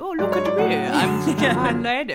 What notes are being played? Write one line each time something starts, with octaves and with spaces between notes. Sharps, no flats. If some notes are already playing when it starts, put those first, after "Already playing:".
G#2 F#3 D5
C#5
D5
A2 F#3 F#5
F#2 D3 F#3
F#2 D3 F3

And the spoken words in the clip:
Oh, look at me. I'm such a fine lady.